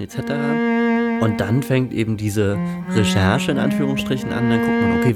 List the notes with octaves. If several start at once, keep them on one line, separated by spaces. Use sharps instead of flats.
A#3
F3
F#3
G#3
A#3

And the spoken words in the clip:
etc. Und dann fängt eben diese Recherche in Anführungsstrichen an, dann guckt man, okay,